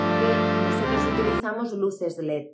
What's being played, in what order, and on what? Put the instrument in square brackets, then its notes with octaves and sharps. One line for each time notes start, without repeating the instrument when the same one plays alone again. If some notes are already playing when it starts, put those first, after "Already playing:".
Already playing: [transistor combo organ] G2 F3 A3 D4
D2 C3 G3 C4
D4
E4
F4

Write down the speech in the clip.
que nosotros utilizamos luces LED.